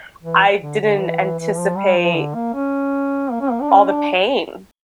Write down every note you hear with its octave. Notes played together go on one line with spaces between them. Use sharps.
E3
D3
D3
E3
E3
E3
F3
G3
F3
D3
A#3
C#4
A#3
C#4
A#3
D4
C#4
D4